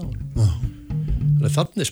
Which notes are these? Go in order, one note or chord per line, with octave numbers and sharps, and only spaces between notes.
G#1
C#3
A#2
D4
D#3
A1
D3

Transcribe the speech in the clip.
ár. Já. þannig að þannig